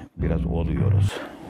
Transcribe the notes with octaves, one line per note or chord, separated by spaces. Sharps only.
E1 B1 E2 C#3
G2 B2 D#3 G#3